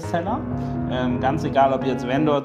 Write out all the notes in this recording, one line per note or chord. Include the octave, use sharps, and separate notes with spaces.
G#2
B1 B2
B2
C#2 C#3
E2 E3
G#2 G#3
B2 B3
C#3 C#4
B2 B3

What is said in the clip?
Seller. Ja. Ähm, ganz egal, ob jetzt Vendor